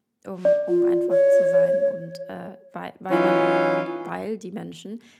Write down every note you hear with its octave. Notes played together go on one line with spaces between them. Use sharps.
D5
F4
C#5
E3 F#3 C#4 D#4 F4